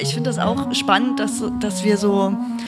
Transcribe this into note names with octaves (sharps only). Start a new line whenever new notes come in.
C#3
D#3
F3
F#3
C#4
B3
C#4
C#4
A#3
B3
F#3
G#3
A#3
B3
A#3
B3
A#3